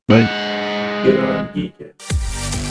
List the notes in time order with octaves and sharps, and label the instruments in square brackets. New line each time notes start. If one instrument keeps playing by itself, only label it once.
[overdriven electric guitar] G#3 F#5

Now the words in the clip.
Bye. Gamer and Geek.